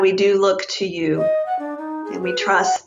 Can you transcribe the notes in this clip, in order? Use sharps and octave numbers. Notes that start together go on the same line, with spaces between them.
D#5
F#5
D4
D#4
G#4
B4
G#4
F#5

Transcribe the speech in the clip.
we do look to you and we trust